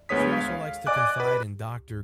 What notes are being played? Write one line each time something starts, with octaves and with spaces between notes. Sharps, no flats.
D2 G#3 B3 C#5 D#6 B6
F5
D5 D#5 G#5 D6 F#6
B4